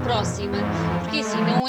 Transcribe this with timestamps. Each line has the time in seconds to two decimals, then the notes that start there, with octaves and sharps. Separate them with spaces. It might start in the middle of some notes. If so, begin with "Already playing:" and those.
Already playing: F2 G#2 B2
0.23 E2
0.41 E2
0.53 G#2
0.57 F2
0.74 E3
0.91 F3
1.08 A3
1.25 G#3
1.34 F3
1.41 E3